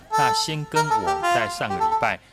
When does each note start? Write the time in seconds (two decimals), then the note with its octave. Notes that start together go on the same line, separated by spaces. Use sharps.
0.13 A4
0.76 A#4
0.91 A4
1.07 G4
1.23 F4
1.70 G4
1.80 A4
1.91 A4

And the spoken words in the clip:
那先跟我在上个礼拜